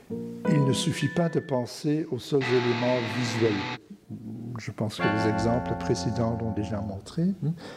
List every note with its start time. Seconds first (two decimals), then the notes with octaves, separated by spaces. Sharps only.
0.10 A#1 A#4
0.45 F3 G#3 C4 B4 B5
1.01 A6
2.41 D#2 B2
4.99 F2 C#5 F5 G5 A5 F#6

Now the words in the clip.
il ne suffit pas de penser aux seuls éléments visuels je pense que les exemples précédents l'ont déjà montré, hein.